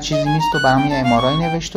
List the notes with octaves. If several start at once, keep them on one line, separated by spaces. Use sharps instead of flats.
D#5
G#5
A#5
F#6
G5
A5
F5
C#6
G5